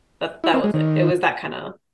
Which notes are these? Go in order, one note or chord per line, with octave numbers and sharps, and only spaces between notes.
E4
C4
G#3
D#3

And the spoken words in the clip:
That that was it. It was that kind of